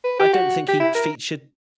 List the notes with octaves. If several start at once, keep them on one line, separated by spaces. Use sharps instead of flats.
B4
G4
F#4
G4
E4
A#4